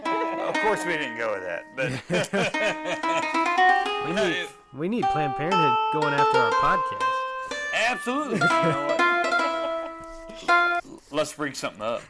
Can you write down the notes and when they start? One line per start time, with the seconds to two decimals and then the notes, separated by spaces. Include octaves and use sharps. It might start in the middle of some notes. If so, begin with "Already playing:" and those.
0.05 E4
0.54 D#4
2.54 D#4
3.03 E4
3.22 D#4
3.34 E4
3.46 F4
3.58 F#4
3.69 G4
3.86 G#4
5.02 G4
5.51 A4
6.02 A#4
6.18 A4
6.34 A#4
6.51 C5
7.00 C5
7.51 D5
8.41 F5
8.50 E4 E5
8.89 E5
8.99 F4 F5
9.24 E5
9.31 F5
9.39 E4 E5
10.48 F4 F5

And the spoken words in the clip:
of course, we didn't go with that, but We No, need it- we need Planned Parenthood going after our podcast. absolutely. You know what? Let's bring something up.